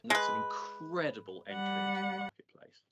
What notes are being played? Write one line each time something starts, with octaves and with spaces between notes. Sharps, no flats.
G#3 B4
G3 F#5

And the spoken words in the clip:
And that's an incredible entry into the marketplace.